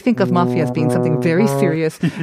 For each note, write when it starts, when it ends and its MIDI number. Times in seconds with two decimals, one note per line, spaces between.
0.15 0.71 47
0.75 1.30 47
1.36 1.70 49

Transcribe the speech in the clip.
think of mafia as being something very serious,